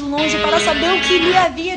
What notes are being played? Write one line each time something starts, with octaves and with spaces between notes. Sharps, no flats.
G#3
A3
C#4
C#4
C#2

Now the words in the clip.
longe para saber o que lhe havia